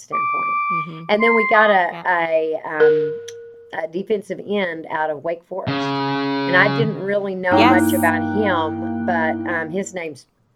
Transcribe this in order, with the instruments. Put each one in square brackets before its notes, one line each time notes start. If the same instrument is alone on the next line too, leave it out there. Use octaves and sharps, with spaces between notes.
[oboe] D6
C6
D#6
[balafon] A#4
[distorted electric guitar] C#3
[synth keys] G2 A#3 D#4 E4 G5 F#6